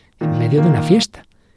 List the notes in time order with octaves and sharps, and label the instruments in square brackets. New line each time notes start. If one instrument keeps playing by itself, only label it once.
[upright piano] A#2 [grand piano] D#3
[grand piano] D#3 [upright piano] A#3